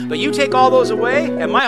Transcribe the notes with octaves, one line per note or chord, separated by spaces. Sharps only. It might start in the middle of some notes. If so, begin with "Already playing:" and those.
Already playing: B2
G#4
G#3
G#4
B2 F#4
E4
G#3 F#4
B4
B2 C#5
B4
C#5
G#3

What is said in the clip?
But you take all those away, and my